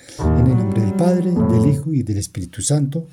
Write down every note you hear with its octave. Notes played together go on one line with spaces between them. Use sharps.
D#2 A2
F#3 G3
F2 A2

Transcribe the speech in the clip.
En el nombre del Padre, del Hijo y del Espíritu Santo.